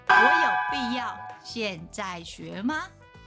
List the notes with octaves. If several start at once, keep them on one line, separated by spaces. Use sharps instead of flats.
F#5 G#5 B5 D6 G6